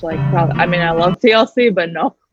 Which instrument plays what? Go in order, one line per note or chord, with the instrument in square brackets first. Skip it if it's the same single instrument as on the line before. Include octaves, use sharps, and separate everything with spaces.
[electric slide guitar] E2 C#3 G3
E3 A#3 F4
E3 G#3 E4